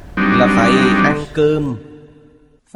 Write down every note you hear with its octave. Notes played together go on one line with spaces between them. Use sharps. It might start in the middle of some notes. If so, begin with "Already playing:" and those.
F#3 G3 C4 D4 D#4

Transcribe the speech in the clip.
là phải ăn cơm.